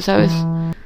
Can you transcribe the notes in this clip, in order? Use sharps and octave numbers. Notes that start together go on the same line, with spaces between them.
E3